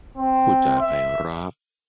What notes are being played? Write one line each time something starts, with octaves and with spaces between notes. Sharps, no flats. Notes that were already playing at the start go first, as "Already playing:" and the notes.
C4
E5